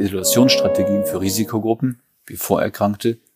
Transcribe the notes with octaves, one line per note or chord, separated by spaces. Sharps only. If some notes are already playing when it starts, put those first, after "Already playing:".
C#3 G#3 B3 C#5
G2 D#3 A#3